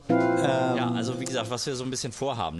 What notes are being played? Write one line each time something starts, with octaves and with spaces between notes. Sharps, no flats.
A#2 F3 C4 E4 B4 F5